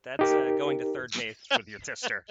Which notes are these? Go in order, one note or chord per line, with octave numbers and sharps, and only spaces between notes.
D#4 G4 A#4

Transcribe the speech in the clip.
That's uh, going to third base with your sister.